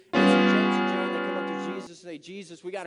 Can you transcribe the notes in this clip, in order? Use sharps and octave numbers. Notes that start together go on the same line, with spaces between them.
G3 B3 C#4 F4